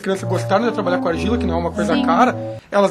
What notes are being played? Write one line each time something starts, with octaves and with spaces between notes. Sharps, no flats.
A#2
D4
C4
E2
G#3
B3
A2